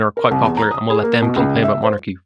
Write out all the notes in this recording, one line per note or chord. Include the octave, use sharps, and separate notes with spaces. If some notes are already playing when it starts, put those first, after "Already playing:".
A#4
C2
E2
A#5
D#6
G#4
A#3
B2
C#2
E5
C5